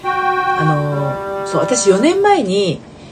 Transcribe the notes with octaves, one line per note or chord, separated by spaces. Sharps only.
F#4 G5
G3